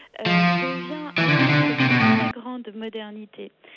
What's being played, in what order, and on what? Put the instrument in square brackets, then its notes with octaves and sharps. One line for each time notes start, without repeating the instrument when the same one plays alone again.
[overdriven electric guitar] F3
E3
D3
C3
D3
C3
B2
A2